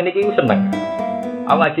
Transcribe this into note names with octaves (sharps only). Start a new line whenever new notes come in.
A#3
G3
E4
A#3
B3
G3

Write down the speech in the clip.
ini kiu seneng. Aku ngaji